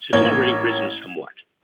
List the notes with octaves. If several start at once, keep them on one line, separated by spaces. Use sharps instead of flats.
A1 A#3 C#5 G#6 G7